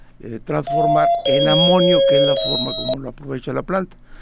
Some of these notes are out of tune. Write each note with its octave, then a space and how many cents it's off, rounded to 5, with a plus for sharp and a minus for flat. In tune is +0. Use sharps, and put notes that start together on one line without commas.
F5 -30
C#5 -25
E5 -40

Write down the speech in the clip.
eh, transformar en amonio, que es la forma como lo aprovecha la planta.